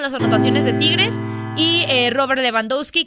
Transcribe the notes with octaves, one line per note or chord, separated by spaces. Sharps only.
A2 C3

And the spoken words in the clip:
las anotaciones de Tigres, y eh, Robert Lewandowski,